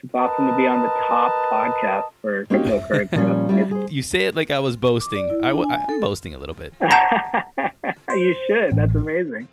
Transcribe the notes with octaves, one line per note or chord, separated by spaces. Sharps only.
A#4 B4 D#5 A5
A#3 C4 C#4 D#4 F#4 G4
E5
A#2 F3 G3 C#4
G3 C#4 E4 F4
G#4 C5
D6
D5
E4
D4
G#5
A4
F#5 A5 A#5
C5
A1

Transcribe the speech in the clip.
It's awesome to be on the top podcast for cryptocurrency. That's amazing. You say it like I was boasting. I w- I'm boasting a little bit. you should. That's amazing.